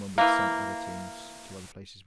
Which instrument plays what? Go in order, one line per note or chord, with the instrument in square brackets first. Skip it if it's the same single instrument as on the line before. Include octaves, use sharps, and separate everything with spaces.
[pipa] E3 A#3